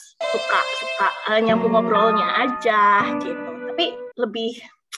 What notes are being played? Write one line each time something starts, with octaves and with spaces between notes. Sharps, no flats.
C5 D5 E5
F#3 A#3
D#5 A5 D#6 F6
B3 D4
B4